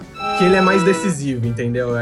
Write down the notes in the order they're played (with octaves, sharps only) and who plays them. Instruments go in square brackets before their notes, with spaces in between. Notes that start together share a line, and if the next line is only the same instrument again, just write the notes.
[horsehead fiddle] G#3 G5 [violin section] E6
[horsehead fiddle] E4 B4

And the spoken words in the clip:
que ele é mais decisivo, entendeu?